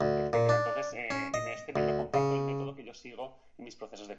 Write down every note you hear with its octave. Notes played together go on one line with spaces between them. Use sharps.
D2
A#2
D4
C#4
D#5
D2
C#3